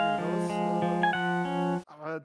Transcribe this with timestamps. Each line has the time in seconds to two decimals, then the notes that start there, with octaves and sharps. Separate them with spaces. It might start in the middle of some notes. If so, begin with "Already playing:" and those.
Already playing: G#3 F5
0.18 F3
0.50 G#3
0.82 F3
1.03 G#5
1.13 F3 F#5
1.45 C#4